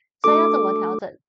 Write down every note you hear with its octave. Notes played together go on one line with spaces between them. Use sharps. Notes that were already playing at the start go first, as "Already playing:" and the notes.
A3 D4 F#4 A4 D6